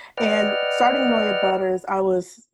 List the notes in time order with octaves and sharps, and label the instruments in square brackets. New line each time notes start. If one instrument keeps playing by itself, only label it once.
[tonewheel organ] B4 D5 D#5 F#5 G5 F6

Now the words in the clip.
And starting Noia Butters, I was